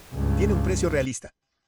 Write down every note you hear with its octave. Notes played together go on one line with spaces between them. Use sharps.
C#2 G2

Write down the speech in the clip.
Tiene un precio realista.